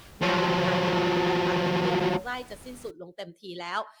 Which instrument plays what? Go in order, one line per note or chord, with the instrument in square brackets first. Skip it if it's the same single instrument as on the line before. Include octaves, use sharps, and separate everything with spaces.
[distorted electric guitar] F3 F#3